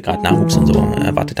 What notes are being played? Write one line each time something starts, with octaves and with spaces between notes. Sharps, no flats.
G#3
E3
D2
G#3
D3